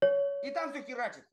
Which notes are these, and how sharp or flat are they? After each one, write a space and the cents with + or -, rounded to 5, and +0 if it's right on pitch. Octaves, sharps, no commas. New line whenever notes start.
C#5 +20